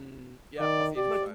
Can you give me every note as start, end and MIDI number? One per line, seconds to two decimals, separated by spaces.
0.59 0.91 51
0.59 0.87 74
0.97 1.28 67
0.97 1.23 74